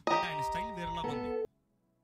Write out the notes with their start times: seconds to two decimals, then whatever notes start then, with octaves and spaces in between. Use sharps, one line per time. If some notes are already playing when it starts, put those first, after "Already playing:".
0.07 G4 D#5 A#5
1.04 B3 A4